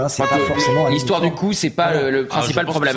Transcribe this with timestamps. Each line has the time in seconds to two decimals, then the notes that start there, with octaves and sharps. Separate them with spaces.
0.22 C#5
0.55 B4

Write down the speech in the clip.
Hein. C'est pas forcément. L'histoire du coût, c'est pas le, le, principal ah, problème.